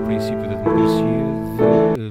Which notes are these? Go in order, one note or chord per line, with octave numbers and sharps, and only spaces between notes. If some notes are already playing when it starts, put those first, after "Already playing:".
Already playing: A2 A3 E4 G4
E3 A3 E4 A4
E3 A3 D4 A4